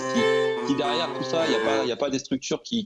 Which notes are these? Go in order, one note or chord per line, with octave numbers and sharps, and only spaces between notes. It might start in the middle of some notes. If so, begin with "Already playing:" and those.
Already playing: C3
A4
B2
B2
C#3
C3
A2 A4
A#2
A2